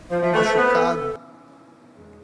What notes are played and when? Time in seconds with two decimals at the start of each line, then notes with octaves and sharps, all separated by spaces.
0.10 F3 C5
0.22 F3 E5
0.34 A3 B4
0.44 A3 C5
0.57 B3 C5
0.68 B4
0.72 A4
0.88 A4